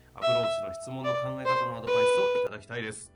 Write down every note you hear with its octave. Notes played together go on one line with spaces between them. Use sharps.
E5
D5
C5
B4